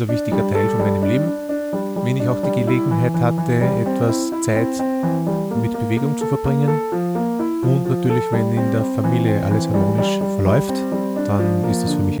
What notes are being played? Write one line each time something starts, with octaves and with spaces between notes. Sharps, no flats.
D4
G3
A4
G3
D4
D4
D4
G3
G3
D4
G3
E4
E3
E3
E3
G3
C4
E4
E4
C4
C4
E3
G3
A#3
A#3
A#3
A4
A#3
A4
F3
A#3
E4
F3
F3
A4
G3
C4
C4
E3
C4
E3
G3
G3
G3
G3
C4
G3
D4
F3
A#3
D3